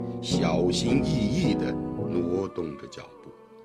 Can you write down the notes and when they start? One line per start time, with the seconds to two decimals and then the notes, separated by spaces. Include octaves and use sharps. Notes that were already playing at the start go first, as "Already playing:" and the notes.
Already playing: A#2 F#3 B3
0.30 F1 F2 C#3 F#3 A#3
0.86 C#2 B2 G#3 B3 F#4
1.42 D#3 F#3 B3 D#4 G#4
1.98 A#2 G#3 B3 F4 G#4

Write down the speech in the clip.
小心翼翼地挪动着脚步，